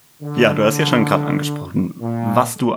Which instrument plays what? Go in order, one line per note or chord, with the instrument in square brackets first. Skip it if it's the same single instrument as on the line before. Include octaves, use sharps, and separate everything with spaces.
[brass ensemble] D3
A#2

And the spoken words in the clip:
Ja, du hast ja schon gerade angesprochen, was du